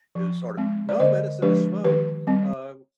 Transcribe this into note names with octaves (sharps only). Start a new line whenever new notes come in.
F3
G#3 C4
D5
D3 C5 D#5
F3 G#3 D4 G4 B4
D#3 G4 B4
G3 C4